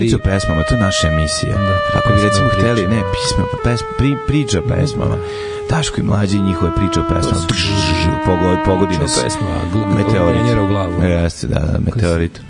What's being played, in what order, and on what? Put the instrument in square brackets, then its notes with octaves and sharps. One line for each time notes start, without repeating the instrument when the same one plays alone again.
[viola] D#5
D5
B4
A4
G#4
E4
D#4
D#4
D4
D4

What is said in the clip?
Priča o pesmama, to je naša emisija. Da, Ako bi recimo hteli, ne, pisma, pes, pri, priča o pesmama. Daško i mlađi i njihove priče o pesmama. Pogodi, pogodi Priča o nas. pesmama, gl- Meteorit. u glavu. Jeste, da, da, meteorit.